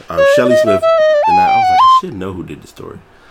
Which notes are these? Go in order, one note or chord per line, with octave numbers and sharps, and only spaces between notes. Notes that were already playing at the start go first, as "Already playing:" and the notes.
C#5
D5
D5
D#5
E5
E5
D#5
D5
A5
G#5
G5
F#5
C6